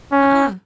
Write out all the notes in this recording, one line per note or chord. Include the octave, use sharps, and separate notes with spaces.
C#4